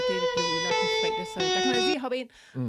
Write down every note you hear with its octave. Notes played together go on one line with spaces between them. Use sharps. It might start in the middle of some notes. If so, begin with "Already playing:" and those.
Already playing: B4
B4
A4
F#4
F#4